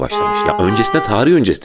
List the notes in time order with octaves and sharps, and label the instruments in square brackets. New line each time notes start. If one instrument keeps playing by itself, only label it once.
[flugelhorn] G#3 [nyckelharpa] G#4
[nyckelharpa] G4